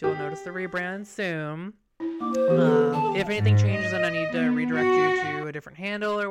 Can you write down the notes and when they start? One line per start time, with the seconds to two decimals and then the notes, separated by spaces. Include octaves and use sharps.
0.04 G4
2.00 E4
2.20 A#3 D6
2.33 C5
2.48 E3 B3 G4
2.64 A4 B4 A#5
2.93 D#3 A5
3.36 G#2
3.74 D#5
4.34 B3
4.75 F#4